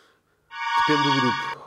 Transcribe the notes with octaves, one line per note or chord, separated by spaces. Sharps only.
A#5 C#6 D6 F#6 G#6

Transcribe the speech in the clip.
Depende do grupo,